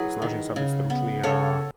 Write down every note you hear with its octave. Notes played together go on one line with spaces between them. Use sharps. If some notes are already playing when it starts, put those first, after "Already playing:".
Already playing: F#3 E4 F#4 G#4 B4
D#3
C#3
B3
C#3 A4 C#5